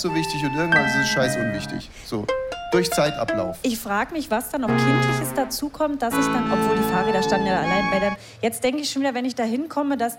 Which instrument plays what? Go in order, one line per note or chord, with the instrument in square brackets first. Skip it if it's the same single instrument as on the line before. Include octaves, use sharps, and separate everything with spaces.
[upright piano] G4 [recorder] A5
[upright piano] D2 G#3 F5 [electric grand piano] G6 B6
[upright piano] G#2 C#3 F5 [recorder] D#5
[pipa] C5
F5
A#4
F5
F5
E4
[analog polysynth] C3 [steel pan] A#3 [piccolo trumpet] G#4
[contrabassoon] A1 [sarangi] A3 [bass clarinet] C#4 [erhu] B4
[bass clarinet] D3 [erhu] A5
[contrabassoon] A1
[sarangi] G#5 [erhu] C#6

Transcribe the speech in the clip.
so wichtig und irgendwann ist es scheiß unwichtig. So, durch Zeitablauf. Ich frage mich, was da noch Kindliches dazukommt, dass ich dann, obwohl die Fahrräder standen ja da allein bei dem, jetzt denke ich schon wieder, wenn ich da hinkomme, dass